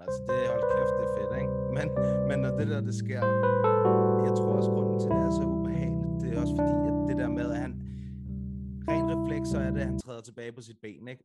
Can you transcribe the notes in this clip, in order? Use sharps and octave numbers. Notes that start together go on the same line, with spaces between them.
D2 C3 G3 C5
C5
D5
B4
D2 C3 G3 C5
D2 C3 G3
D2 C3 G3 D5
A2 G3
A2 G3 C5
B4
A4
A2 G3 F#4
A2 G3
D2 C3 E3 G3 E4
D2 C3 E3 G3
D2 C3 E3 G3 D4
D4
D2 C3 E3 G3
D2 C3 G3
D2 C3 G3
D2 C3 G3 E4
D2 C3 G3